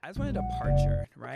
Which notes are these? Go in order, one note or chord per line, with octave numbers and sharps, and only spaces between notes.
A#1 G3
F#5
F#1 D5